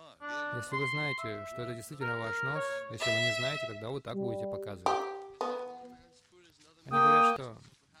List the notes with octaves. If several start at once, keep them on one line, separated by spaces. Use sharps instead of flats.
D4
C6
E5
A#4
C#5
E5
G3
G4
B3
A#3 G5 D#6